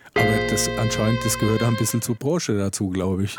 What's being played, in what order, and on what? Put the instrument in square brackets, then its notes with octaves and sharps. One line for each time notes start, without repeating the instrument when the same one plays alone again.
[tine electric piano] A1 A#2 [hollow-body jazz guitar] G#4 F5 [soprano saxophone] C5 [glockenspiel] B6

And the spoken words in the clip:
Aber das anscheinend, das gehört ein bisschen zur Branche dazu, glaube ich.